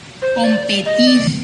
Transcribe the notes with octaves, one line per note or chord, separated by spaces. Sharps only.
C5
D5
D#5
D5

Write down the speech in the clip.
Competir.